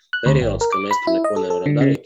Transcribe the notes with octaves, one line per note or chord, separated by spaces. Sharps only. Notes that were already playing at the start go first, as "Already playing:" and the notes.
F#6
D2
G#1
A#4
D6
B5
E4
D#5
A4
A4
D3
C#3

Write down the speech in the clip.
periods, ka mēs tur neko nevaram darīt.